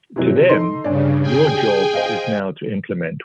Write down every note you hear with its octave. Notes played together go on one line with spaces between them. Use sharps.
C3 E3 F#3
D#4 A4 C6
G2 C#3 C#4 D4 D5
G#4 G5 G#5
G4
C5 D#5 F5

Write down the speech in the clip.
to them, your job is now to implement.